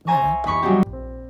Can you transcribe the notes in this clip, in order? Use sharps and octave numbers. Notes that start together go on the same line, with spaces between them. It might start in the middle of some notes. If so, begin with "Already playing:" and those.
C5 E5 G#5 A#5 C#6
E3 D#4 B5 C#6
F#3 G3 D4 D#4 G4